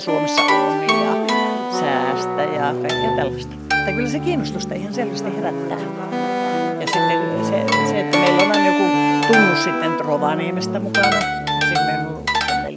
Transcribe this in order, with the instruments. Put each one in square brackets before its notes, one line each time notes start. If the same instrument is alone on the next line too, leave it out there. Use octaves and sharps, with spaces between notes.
[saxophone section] D4
[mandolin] C#6
[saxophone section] G4 [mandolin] B5
[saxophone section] A3 [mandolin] C#6
[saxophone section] B3 [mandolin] B5
[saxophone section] F#3
B2
B2
[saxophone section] D2 [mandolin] A5
[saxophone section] D2
[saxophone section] D3 [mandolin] G5
[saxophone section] D2
G3
C#3
E3
G3
B3
E3
[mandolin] B5
[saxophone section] E3 [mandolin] A5
[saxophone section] A2
[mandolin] C#6
[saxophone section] D3 [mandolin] B5
[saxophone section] D4 [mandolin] C#6
[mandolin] B5
C#6
[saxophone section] D4 [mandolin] A5
[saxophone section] D3
[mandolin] A5
[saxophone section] E4 [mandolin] G5
[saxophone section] B3
F#3
A2
[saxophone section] D2 [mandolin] G5
[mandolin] F#5
E5
F#5
[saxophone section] D3
[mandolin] A5
G5
[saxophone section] D2 [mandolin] F#5
[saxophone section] D2
[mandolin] B5
A5
G5
F#5